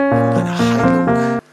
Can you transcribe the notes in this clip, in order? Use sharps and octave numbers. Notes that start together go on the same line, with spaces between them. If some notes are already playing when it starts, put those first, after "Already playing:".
Already playing: C#4
A#2
F3
A#2 A#3
A#3
F3 C4
C3 A#3